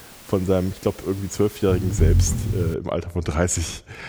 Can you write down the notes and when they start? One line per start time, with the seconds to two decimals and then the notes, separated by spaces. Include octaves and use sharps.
1.69 G#2 D4
1.98 F1 G2
2.27 G2 A#2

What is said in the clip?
von seinem, ich glaube, irgendwie zwölfjährigen Selbst äh, im Alter von 30